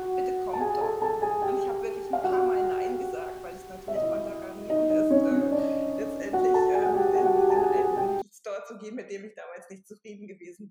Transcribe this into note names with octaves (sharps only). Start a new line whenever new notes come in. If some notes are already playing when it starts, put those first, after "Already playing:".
Already playing: F#4 F#5
A5
G#4 G#5
A4 A5
A4 A5
G#4 G#5
G4 G5
F5
F#4 F#5
E5
D#5
E4 E5
D#4 D#5
D#4 D#5
C#4 C#5
C#4 C#5
D4 D5
F#4 F#5
A4 A5
G#4 G#5
F#5
G4 G5
F#4 F#5
F#5
G4 G5
A5
G#4 G#5
G#4 G#5
G4 G5